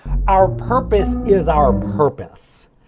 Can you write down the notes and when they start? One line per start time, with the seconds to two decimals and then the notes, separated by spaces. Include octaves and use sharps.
0.06 F#1
0.40 A#2
0.68 A#1
0.99 B3
1.23 A#1
1.57 G3
1.72 G#2